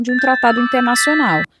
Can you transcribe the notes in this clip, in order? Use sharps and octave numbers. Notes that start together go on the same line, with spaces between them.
A6
G6
G6
E6
D6
E6
G6
A6
B6
B6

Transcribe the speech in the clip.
de um tratado internacional.